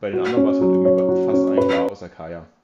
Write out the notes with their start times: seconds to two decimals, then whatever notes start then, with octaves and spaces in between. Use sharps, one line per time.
0.13 F#4
0.37 C#4
0.61 F#3
0.85 C#5
1.09 F#4
1.33 C#4
1.58 B4